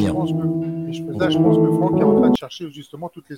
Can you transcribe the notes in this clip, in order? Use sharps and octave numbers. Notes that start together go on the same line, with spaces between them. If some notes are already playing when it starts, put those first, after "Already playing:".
Already playing: D#3
E3
E3
D#3
E3
A3
F#3
A3
G#3
B3